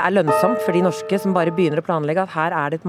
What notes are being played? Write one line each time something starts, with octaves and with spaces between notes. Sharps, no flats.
A4 D#5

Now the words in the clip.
er lønnsomt for de norske som bare begynner å planlegge at her er det et